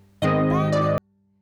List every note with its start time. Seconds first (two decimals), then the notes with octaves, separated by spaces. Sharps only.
0.22 G#2 D#3 G#3 C4 D#5
0.72 D5